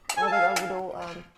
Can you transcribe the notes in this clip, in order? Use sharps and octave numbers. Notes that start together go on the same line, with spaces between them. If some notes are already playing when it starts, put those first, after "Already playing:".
G#5
A4
A5
F5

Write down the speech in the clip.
wat ik ook bedoel,